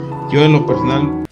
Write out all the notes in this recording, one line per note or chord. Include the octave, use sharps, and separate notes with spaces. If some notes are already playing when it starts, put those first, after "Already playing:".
Already playing: C#3 E3 B3
A5
A5
E2 D#3 F#3 C#4 B5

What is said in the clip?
Yo en lo personal